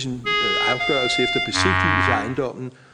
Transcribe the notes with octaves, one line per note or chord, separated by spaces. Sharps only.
G#4
F5
F#2